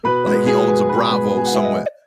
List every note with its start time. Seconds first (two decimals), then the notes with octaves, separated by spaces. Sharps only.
0.04 B2 B4 B5
0.26 G#3 B3
0.47 B2 G#4 G#5
0.68 G#3 B3
0.89 B2 B4 B5
1.11 G#3 B3
1.32 B2
1.37 G#5
1.45 F#5
1.52 G#3 B3 E5
1.64 D#5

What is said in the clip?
like he owns a Bravo somewhere.